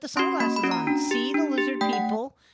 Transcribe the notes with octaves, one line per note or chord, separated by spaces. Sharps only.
C#4 F#4 C6
A#3 B5
B5
C#4 F#4
A#5
D4
G4
D4
G4
A3 G5
F#5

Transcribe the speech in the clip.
the sunglasses on, see the lizard people